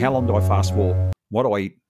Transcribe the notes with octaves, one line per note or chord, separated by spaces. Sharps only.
F#2
F#2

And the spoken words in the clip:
how long do I fast for? What do I eat?